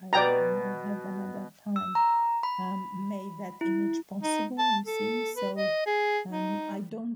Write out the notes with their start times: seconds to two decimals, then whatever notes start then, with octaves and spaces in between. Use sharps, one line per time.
0.13 B2 D5 G5 A#5
1.76 E6
1.95 A#5
2.43 B5
3.61 E4
4.23 D#4
4.59 A5
4.86 A4
5.37 B4
5.57 D#5
5.86 G#4
6.31 D#4